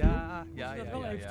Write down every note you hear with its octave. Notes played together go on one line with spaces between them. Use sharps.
E4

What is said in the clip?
Ja, moest ja, je dat ja, wel ja, eventjes